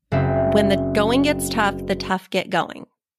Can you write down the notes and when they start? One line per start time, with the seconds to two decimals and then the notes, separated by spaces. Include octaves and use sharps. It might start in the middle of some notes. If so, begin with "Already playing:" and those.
0.12 F#1 C4 C5 E5